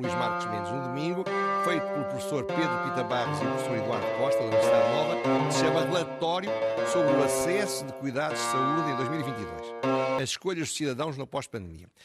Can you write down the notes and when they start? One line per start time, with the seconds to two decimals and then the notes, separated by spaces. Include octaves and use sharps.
0.04 F3
1.26 G3
2.49 F3
3.10 A#2
3.25 D3
3.41 C3
3.93 A#2
4.02 A2
4.52 A2
4.63 A#2
5.24 C3
5.39 D3
5.54 C3
6.47 A2
6.62 A2
6.77 A#2
6.92 A#2
7.08 C3
8.30 A#2
9.22 A#2
9.83 C3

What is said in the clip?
Luís Marcos Mendes no domingo, feito pelo professor Pedro Pita Barros e o professor Eduardo Costa, da Universidade Nova, que se chama Relatório sobre o acesso de cuidados de saúde em 2022. As escolhas dos cidadãos no pós-pandemia.